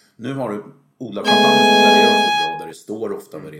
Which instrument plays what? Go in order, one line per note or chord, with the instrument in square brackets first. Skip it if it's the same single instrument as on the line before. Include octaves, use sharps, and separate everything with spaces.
[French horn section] G#3 A3 B3 [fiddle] G#5